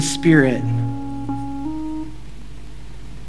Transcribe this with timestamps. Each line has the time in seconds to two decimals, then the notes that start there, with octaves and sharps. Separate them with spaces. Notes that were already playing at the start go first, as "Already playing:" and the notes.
Already playing: C#4
0.57 A#2
1.29 C#4
1.65 D#4